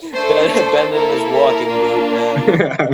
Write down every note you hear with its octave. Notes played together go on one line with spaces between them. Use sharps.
A3 D4 A4 C5
C5
A#3 E4 A4 A#4
A#4
A#3 D4 F4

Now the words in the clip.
ben, ben in his walking boot, man.